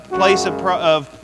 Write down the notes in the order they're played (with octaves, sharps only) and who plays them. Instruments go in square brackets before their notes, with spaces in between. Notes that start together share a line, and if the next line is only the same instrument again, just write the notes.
[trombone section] F#2 C#3 G#3 F#4